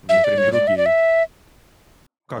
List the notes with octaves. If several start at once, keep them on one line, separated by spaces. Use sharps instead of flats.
E5
D5
C#5
D5
E5
D5
E5